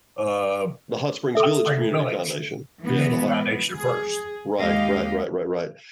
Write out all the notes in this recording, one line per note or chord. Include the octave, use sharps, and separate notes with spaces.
A4 E5
E3 G#3 B3
G#4
D#2 G#3 G4 D#5 F5